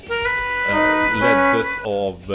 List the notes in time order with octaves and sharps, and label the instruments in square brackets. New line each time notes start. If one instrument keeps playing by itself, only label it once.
[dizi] A#4
B4
[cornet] D#4
C#4